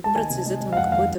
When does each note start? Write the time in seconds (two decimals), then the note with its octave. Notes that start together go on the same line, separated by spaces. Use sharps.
0.04 A5
0.15 D#3 G#5
0.30 C3
0.46 G#3
0.61 G#3
0.73 F5
0.77 F2 F#5
0.91 D#3 F5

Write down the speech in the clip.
выбраться из этого на какое-то